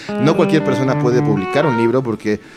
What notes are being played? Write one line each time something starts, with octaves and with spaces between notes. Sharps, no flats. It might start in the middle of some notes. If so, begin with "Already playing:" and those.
G#3
G3
D4
D3
D3
F#4
A#4